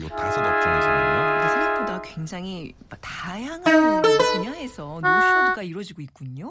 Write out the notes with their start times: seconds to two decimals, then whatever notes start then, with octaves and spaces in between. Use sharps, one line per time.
0.11 D#4 F4 G#4 E5 G#5
3.66 D#4
4.04 A4
4.19 B4
5.04 F#4